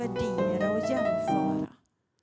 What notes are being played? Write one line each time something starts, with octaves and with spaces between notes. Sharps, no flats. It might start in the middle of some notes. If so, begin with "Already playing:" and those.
Already playing: B1 B2 G3 B3 F#4
B4
G2 D#3 A3 C5
D#5
E5
D#5
E5
C3 D#3 G3 D#4 G5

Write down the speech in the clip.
värdera och jämföra.